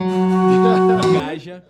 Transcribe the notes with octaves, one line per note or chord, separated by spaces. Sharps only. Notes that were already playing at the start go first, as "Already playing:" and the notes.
Already playing: F#3
F#4
F#4
E3